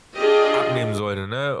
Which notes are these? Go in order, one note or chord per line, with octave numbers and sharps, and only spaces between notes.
D4 F4 G4 G#4 D#5